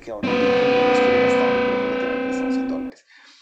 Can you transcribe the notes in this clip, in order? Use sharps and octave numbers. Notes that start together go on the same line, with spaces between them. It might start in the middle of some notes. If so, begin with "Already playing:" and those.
C4 B4